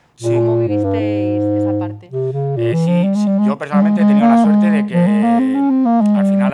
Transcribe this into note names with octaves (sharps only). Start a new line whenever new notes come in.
A#2
G#2
G2
G#2
C3
C#3
A#2
E3
F3
G3
G#3
G3
G#3
G3
G#3
G#3
A#3
G#3
F3
G#3
A#3
C4
C#4
C4
A#3
G#3
G3